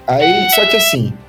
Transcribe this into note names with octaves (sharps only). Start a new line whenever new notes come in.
F#5
E5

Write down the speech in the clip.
Aí, só que assim,